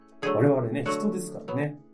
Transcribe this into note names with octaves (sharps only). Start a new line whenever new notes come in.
D3 F#3 A3 G#4
D3 F#3 A3 F#4
F#3 B3